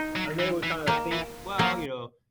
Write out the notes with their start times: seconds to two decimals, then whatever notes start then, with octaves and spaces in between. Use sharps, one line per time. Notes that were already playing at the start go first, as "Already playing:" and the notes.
Already playing: D#4
0.16 F#3
0.40 E3
0.63 E3
0.87 D#3 A#3
1.12 E3
1.59 F3 A#3